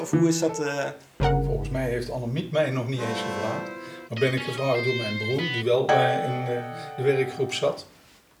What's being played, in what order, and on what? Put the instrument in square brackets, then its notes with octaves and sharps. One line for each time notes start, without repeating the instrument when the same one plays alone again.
[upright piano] E3
A4
[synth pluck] G1 C#3 A#4 F#5
[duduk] G3 [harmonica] A3 [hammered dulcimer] B3 F4 C#5 [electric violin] E4 C5
[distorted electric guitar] D#5
C#4
D#5
C5
B3
[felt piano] A4 D5 D#5 F#5 G5 G#6